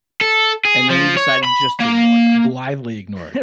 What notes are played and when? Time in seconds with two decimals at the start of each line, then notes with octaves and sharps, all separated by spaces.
0.21 A4
0.65 G#4
0.90 F3
1.17 C#5
1.45 B5
1.80 A#3